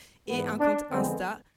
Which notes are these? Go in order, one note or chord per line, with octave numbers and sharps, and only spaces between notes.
G#2 E3 B3
D4
F2 D3 G#3 B3 C4